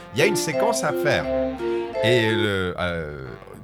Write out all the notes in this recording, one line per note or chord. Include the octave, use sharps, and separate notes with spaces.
D4 F4
C4 C5 E5
C4 F4
C5 E5
A#3 F4
A4 C5 E5
F4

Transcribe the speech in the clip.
il y a une séquence à faire. Et euh,